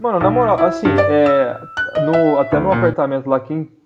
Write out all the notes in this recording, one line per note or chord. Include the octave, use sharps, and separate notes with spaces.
B1
E4
G2
D5
E6
F#6
D#5
E5
D2
A#2